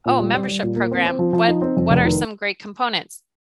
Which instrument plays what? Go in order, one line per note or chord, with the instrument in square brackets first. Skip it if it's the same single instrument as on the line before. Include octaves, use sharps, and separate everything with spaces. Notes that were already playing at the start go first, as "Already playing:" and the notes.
[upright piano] A#2
G3
G3
G3
A#2
A#3
C4
C4
F3
F3
D#4
C4
F2
F1
D#3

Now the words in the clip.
Oh, membership program. What, what are some great components?